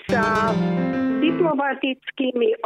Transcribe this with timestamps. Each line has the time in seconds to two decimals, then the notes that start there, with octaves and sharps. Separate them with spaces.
0.09 D#3 G3
0.23 G#3
0.26 D#3
0.35 G#3
0.44 F3 G3
0.60 F4
0.77 C4
0.93 C4
1.10 A3
1.28 E3